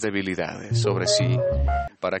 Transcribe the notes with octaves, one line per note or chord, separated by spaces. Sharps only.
A#2
G#4
D#5
B2
C#5
C#2
F5